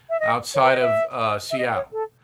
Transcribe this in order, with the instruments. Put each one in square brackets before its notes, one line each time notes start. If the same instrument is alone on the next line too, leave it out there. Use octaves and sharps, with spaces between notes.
[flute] E5
D#5
C#5
B4
D#5
E5
E5
D#5
C#5
A4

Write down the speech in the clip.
outside of uh, Seattle.